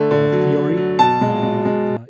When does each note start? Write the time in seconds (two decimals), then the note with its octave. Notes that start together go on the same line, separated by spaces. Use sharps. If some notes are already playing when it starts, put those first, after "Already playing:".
Already playing: D3 A3
0.11 D3
0.32 F#3
0.54 F#3
0.77 F#3
0.99 B2 A5
1.21 G#3
1.42 G#3
1.65 G#3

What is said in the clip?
uh, theory, uh, uh,